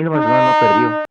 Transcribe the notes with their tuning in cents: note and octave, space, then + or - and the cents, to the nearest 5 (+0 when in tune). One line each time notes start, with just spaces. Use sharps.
D#4 -25